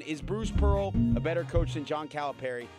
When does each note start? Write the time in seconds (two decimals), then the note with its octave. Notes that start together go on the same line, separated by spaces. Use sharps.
0.22 C3
0.43 G#3
0.55 C#2
0.69 G2
0.94 A#1
1.11 C3
1.56 B2